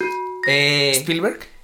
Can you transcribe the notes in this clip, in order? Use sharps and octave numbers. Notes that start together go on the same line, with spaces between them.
F#4
A#6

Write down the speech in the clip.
Eh, Spielberg.